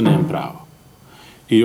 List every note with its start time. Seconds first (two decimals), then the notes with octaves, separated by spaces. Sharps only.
0.05 D3 D#3 F3 D4